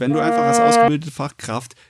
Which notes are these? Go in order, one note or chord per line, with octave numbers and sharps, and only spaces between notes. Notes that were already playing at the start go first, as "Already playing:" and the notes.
A#3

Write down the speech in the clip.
Wenn du einfach als ausgebildete Fachkraft